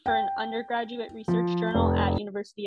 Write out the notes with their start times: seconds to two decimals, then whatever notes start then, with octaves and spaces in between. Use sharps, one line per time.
0.06 G5
1.28 F3
1.74 F1